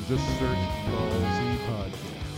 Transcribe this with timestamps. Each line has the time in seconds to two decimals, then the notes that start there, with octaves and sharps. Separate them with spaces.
0.15 C#2 C#3 D#4
0.27 C2 C3
0.40 C2 C3
0.52 F#2
0.87 G#1 G#2 F#4
0.99 E2
1.12 F#2
1.23 G#4